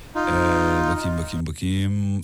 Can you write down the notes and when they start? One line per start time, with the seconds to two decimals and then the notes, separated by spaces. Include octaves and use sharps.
0.15 D#4 F4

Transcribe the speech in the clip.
Ee, bakayım bakayım bakayım.